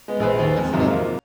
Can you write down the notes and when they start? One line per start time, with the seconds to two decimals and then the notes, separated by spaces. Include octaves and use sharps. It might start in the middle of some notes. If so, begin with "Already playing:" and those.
0.08 G#3 B3
0.20 A#1 G#4 B4 C5
0.39 D#2
0.57 F2
0.73 F2 G#2 C3 F3 F#3
0.87 A#3 F4